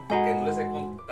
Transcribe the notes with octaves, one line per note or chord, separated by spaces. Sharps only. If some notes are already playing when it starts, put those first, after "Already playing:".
G#2 F#4 A4 D#5 F#5 G#5 A#5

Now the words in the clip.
que no les he contado.